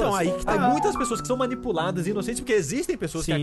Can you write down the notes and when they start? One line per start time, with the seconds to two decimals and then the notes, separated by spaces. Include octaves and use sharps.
0.15 F#3 B3
0.26 C#5
0.47 D3 D5
0.63 F#5
0.74 A5
0.80 B3 G#5
0.84 F#3
0.95 D6
1.12 D3 E6
1.45 F#3 B3
1.76 D3
2.08 F#3 B3